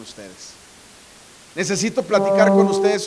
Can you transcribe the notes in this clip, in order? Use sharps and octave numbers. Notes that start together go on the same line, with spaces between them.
G3
G4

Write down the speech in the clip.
ustedes. Necesito platicar con ustedes